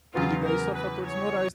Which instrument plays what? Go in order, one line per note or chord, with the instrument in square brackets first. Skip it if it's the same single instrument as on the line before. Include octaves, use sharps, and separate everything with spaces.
[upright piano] E2 C#3 F#3 B3 [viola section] F4
[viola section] A#4
B4
C#5